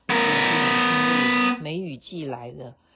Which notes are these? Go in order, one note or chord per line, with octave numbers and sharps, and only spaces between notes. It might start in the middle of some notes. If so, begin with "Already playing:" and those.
B3 A#4